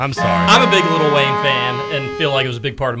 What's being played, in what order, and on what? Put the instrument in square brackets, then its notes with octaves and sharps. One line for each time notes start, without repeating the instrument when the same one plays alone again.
[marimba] F3 F5 A6 [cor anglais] G#3 [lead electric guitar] G#4 D5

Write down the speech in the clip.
I'm sorry. I'm a big Little Wayne fan and feel like it was a big part of